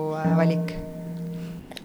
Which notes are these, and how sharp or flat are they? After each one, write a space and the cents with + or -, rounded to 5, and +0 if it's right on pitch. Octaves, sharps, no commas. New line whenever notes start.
E3 +45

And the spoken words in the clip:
äh, valik?